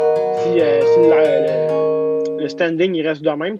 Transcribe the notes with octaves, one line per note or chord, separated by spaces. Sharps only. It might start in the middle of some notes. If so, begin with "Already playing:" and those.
Already playing: D#3 B3 D#4 F#4 G#4
F#3
A#2
A#2
D#4 A#4
G#3
D#3 F#5
D#3
C#4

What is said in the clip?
si, si le, le, standing il reste de même.